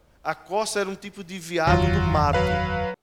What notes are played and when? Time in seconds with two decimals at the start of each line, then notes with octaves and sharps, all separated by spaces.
1.67 F#1 E2 D#3 F#3 F4
2.33 F#3 B4 F5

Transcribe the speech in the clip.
A corça era um tipo de veado do mato,